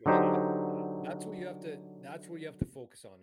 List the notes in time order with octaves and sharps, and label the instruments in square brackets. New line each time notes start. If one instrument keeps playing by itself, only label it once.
[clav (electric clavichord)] D3 F#3 D#4 G4 C5